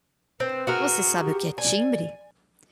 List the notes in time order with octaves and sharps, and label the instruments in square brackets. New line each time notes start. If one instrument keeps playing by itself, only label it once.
[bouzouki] C4 [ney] B4
[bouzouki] F#4 G#4 A#4
[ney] G4
[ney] D5 [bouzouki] G#5